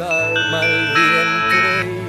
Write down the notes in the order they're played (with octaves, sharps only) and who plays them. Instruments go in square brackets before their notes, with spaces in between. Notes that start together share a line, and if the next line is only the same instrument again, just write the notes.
[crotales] E7
F#6 G6 F#7
D7
E6 G#6 A#6 D#7 E7
A#6 C#7 D#7